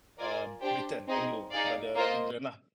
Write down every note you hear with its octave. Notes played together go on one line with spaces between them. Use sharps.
F4 A#4 D5 G#5
D4 G4 C5 G5
C4 D#4 G#4 D#5
D#4 G#4 D5 F5
A#3 F4 C5 D#5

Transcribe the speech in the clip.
uh, Britain, Anglo, kepada England lah.